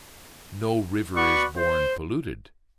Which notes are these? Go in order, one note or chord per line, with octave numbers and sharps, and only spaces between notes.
B3 F#4 D5 F#5 B5 C#6
C5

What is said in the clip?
No river is born polluted,